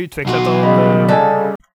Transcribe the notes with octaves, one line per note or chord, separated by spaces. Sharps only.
B1 F#4 C6
C#3 G3 D#5 B5
G#2 C3 A4 D5 D#5 G#5